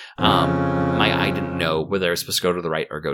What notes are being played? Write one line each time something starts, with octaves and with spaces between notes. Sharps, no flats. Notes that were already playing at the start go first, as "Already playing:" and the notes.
F2 C#3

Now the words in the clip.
um, my eye didn't know whether I was supposed to go to the right or go